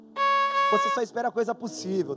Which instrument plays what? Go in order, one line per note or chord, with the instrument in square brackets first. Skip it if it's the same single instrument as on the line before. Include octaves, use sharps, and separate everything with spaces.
[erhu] C#5
C#5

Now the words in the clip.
Você só espera a coisa possível.